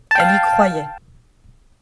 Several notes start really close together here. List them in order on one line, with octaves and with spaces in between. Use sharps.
A5 G5 F5